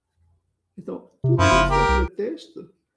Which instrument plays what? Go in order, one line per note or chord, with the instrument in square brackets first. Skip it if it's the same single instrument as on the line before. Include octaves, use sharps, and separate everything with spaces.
[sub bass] C3
[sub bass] F#2 [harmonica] F3 E4
[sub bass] F#1
[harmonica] G4 A#4
[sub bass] C2